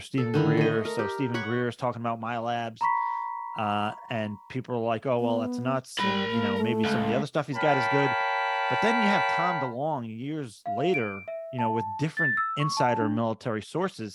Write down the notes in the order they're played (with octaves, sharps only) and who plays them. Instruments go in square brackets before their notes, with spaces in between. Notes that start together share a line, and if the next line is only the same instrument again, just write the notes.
[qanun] A4
D3 D#3 E4
A3 D#5
A#4
G4
C#5 F#5 B5 C#6
[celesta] A#5 B5 C#6 B6
[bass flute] B3
[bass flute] G3 [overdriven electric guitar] A#4 B5
[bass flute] A#3
A3
[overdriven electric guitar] C#2
[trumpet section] A#4 C#5 F5 G5 A5 B5
[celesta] F5
D7
E5
A5
A6
E6
C#6
A5
D4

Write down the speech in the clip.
Stephen Greer. So Stephen Greer is talking about MILABs. Uh, and people are like, oh, well, that's nuts. And, you know, maybe some of the other stuff he's got is good. But then you have Tom DeLong years later, you know, with different insider military sources